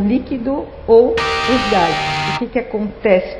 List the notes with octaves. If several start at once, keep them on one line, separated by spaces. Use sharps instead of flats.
D#4 G4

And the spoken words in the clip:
líquido ou os gases. O que, que acontece